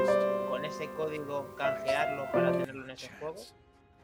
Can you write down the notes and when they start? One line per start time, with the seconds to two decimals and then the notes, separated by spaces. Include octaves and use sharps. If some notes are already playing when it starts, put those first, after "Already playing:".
Already playing: B2 G3 C5
0.08 D5
1.64 E5
1.88 E5
1.99 F5
2.34 C3 F3 D5
2.47 D5